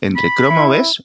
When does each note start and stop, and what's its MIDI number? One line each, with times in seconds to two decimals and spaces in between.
0.16 0.64 83
0.50 0.90 64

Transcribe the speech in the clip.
entre Chrome OS,